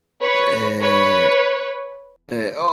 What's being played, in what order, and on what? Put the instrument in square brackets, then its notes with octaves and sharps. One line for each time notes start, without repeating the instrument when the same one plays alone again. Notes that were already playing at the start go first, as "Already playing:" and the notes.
[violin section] B4 C#5
B4 C#5